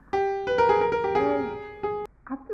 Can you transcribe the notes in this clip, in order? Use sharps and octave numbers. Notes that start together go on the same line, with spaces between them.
G4
B4
A#4
G#4
A#4
A#4
G4
G#4
G#4